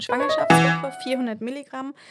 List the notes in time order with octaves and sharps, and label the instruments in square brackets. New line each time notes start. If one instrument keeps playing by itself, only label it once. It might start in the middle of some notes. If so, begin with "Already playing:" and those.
[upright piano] B4
C#5
D#5
E5
[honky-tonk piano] E3 [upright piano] F#5